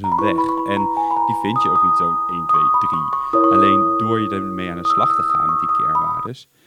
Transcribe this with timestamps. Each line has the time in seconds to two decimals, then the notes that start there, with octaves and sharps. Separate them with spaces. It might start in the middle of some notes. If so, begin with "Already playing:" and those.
0.04 A#5
0.12 B5
0.19 E4 B4 C#6
0.38 B5
0.49 C#6
0.58 B5
0.77 A#5
0.97 G#5
1.11 B5
1.17 A#5
1.56 D#6
1.76 D#6
2.49 D#6
2.54 C#6
2.74 B5
2.94 C#6
3.13 C#6
3.33 E4 A#4 C#5 D#6
3.44 C#6
3.55 D#6
4.85 D#6
4.90 E6
5.10 E6
5.29 D#6
5.49 C#6
5.69 D#6
5.95 B5